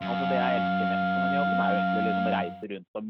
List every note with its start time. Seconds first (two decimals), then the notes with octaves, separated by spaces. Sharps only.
0.01 F#2 F5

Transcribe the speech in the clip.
Altså Det jeg elsker mest med den jobben, er jo egentlig liksom reise rundt og